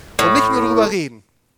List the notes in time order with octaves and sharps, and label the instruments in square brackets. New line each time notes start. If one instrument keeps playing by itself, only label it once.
[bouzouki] A2